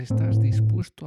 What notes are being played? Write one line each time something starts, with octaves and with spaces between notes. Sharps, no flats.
A2 C4
A2
A2